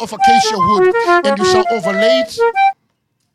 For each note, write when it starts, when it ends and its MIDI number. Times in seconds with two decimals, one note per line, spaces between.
0.20 0.39 79
0.44 0.54 69
0.58 0.75 84
0.77 0.92 66
0.93 1.05 70
1.06 1.18 65
1.23 1.33 61
1.38 1.60 66
1.65 1.77 77
1.82 2.22 76
2.38 2.49 70
2.54 2.66 79